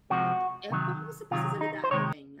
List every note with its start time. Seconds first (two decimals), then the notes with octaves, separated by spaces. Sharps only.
0.10 C3 F3 G#3 F#4
0.70 C3 D#3 F#3
1.31 C3 D#3 F#3 F4
1.61 D#4
1.84 C5
1.91 C3 D#3 G#3 C#5